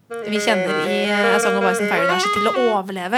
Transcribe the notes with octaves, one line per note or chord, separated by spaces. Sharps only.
A#3
G#3
G#3
F#3
D#3
F#3
G#3
A#3
A#3
A#3
G#3
C#4
F#4
G#4
G#4
F#4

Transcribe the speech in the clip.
vi kjenner i eh, A Song of Ice and Fire-universet, til å overleve?